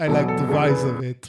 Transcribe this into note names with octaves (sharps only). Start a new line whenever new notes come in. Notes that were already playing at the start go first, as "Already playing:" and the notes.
E2 B2 F#3 A4
A4
E2 C#3 G#3 A4
B4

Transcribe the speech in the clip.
like the vibes of it.